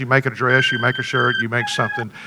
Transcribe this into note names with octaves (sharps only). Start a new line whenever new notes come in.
G6
G#5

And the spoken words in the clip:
You make a dress, you make a shirt, you make something.